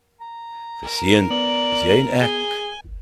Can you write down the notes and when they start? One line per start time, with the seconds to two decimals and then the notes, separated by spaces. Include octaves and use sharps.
0.21 A#5
0.83 A#4
1.30 B3 D5 F#7
2.21 G#4 G#5 G7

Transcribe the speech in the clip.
Geseënd is jy en ek